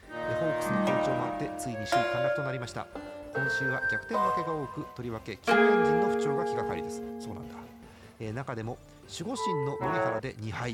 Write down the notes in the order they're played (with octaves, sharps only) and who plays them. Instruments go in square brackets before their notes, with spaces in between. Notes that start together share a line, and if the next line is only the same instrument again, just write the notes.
[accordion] A#2 D#3 D#4
[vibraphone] G3 A3 D6
[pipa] G3 [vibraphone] F5
[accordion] C#5
[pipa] F4 [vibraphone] D5
[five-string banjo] D4
[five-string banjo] A3 C4 A#4 [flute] G6
[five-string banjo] B4 D#5 F#5 [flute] C6
[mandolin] A#3 F#4 G#4
[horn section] A4 B5
A2 F#3 C#5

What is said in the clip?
えーホークスの好調もあって、ついに首位陥落となりました。今週は逆転負けが多くとりわけ救援陣の不調が気がかりです。そうなんだ、えー中でも 守護神の森原で2敗。